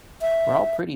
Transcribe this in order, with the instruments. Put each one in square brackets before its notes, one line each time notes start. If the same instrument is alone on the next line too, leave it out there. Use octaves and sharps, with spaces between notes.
[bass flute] E5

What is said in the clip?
we're all pretty